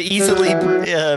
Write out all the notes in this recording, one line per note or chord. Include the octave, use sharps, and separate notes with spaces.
G3
F#3
E3
F#3